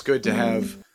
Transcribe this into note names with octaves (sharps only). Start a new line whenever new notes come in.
G3 A3 B3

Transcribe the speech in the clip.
good to have,